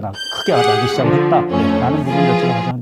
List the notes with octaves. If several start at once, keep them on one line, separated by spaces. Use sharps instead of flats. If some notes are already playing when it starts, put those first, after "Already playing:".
G6
G4 G#4 F#5
D3 F3
F2 F3 A3 C#4
E3 F3 F4 G#4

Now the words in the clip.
나, 크게 나기 시작을 했다라는 네. 부분 자체가 가장